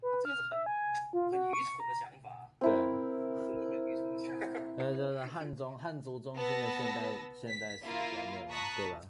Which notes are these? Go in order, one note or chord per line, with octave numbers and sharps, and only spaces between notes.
B4
F6
E5
G#5
F4
F#4
C#6
A#5
C4 E4 A#4
B3 A5 E6 A#6
B6
A#3 E4 F4 A#4 F5
A5 A#5 C#6 D#6 F#6 B6